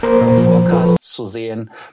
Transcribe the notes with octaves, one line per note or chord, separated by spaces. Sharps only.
A#3 A#4 C5
A#2
F3
F3
F3 A4 B4